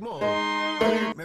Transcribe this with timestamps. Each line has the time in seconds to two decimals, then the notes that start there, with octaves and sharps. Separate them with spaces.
0.21 G#3 D#4 C6
0.81 A3 A#3